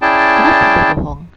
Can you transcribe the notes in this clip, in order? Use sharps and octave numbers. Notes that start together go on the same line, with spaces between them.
C#4 E4 G#4 D5 G5 A5